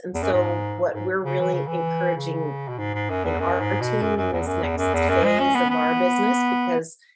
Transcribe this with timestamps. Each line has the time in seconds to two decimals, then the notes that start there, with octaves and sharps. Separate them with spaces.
0.14 E2
0.23 F#2
0.33 G#2
0.94 G#2
1.24 C#3
1.40 E3
1.54 C#3
1.67 E3
2.17 C#3
2.68 B2
2.78 G#2
2.94 G#2
3.10 F#2
3.25 E2
3.40 F#2
3.61 G#2
3.81 B2
4.02 F#2
4.17 F#2
4.33 E2
4.47 F#2
4.63 E2
4.78 F#2
4.94 E2
5.09 F#2
5.25 G#3
5.39 C#4
5.55 B3
5.71 B3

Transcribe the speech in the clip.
And so, what we're really encouraging in our team in this next phase of our business, because